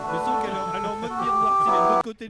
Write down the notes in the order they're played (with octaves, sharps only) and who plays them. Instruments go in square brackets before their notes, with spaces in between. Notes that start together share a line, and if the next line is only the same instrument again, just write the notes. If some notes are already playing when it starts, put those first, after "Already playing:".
Already playing: [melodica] A3 D4 F#4
B4
A4
F#4
G4
F#3 B3 E4